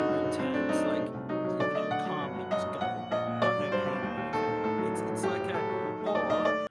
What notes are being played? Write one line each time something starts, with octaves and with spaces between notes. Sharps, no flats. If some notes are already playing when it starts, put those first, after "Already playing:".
Already playing: F#1 D3 D#4 F#4
F#2
F#1
F#2 C4
A3 D4
F#2 D#4
A3
C3
C2
F#3 D#4
F#3
D3 D5
A3 D#5
D3 F#5
F#3
G1
F#3
F#2 D#5
F#3
A#1 F#5
A#1
A#1 D#5
A#2
F#3 D5
G2
G2 C5
G1
D#2
D#2
D#3 A4
D#3
A2 A4
F#3
A1
A2
F#2 G4
F#1
F#1 A4
F#3
D#3
A3
D#5
D#2 D5
D#3 D#5
A3 D5